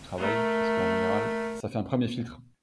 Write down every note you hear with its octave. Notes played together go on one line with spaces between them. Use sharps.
A3 A#4